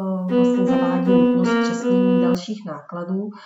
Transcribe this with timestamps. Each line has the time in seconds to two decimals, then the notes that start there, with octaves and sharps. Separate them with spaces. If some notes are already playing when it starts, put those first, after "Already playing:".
0.28 B3
0.67 C4
1.05 B3
1.44 A#3
1.82 B3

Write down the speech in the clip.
vlastně zavádí nutnost přesnění dalších nákladů,